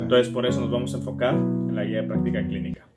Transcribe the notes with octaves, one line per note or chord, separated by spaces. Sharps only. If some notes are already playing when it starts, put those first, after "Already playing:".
Already playing: B2 A#3 E4
F#2 C#3 G#3 C#4
B2 F#3 B3 E4
E2 D#3 F#3 B3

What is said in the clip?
Entonces por eso nos vamos a enfocar en la guía de práctica clínica.